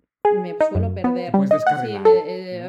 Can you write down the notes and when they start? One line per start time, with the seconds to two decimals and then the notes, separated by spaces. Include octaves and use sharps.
0.25 G#4
0.61 D#4
0.75 F#2
1.04 B3
1.34 G3
1.51 D#5
1.67 F#5
2.05 A4